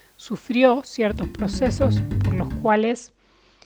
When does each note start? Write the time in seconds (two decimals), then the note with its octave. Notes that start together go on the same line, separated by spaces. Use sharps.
1.10 D2
1.23 F4
1.39 G3
1.53 F#3
1.66 F#1
1.81 G#2
1.96 D3
2.11 G1
2.24 C#3
2.38 C3
2.50 D2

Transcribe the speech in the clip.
sufrió ciertos procesos por los cuales